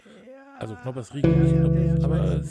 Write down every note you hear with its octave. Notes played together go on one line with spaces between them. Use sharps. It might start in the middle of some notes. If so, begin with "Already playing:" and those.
C#2 E3